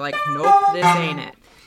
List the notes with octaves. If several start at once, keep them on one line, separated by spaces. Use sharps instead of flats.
D5
G4
E3